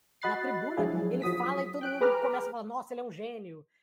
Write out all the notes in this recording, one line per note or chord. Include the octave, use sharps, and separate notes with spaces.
F#4 D#5 B5 F#6 A6 C7
F3 F#3 G#3 D4 E4 G#4
F3 F#3 D#6 B6
G5 F#6 D7
G#4 B4 A#5 D6 F6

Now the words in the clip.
na tribuna, ele fala e todo mundo começa a falar, nossa, ele é um gênio,